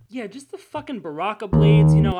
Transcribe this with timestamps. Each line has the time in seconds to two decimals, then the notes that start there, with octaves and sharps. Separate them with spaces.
1.53 D#2